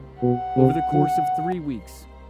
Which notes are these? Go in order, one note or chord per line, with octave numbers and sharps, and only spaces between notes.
B2 F#5
C3
D3